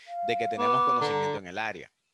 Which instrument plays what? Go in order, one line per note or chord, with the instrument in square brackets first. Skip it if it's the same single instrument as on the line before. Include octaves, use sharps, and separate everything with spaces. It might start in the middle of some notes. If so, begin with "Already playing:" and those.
[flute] F5
[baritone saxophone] B3 [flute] D6
[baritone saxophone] D3 [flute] A#5